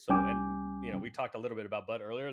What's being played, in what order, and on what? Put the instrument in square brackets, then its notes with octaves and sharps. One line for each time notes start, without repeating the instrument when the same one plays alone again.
[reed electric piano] C2 G3 C#4 G5 G#5 D6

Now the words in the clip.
So, and you know, we talked a little bit about Bud earlier.